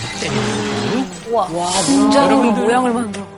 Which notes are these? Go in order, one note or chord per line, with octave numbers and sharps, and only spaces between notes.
C#4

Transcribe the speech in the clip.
때리는 와, 여러분들- 모양을 만들어.